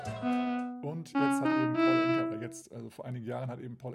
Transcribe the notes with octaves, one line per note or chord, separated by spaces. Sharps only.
B3
C#4
D#4
E4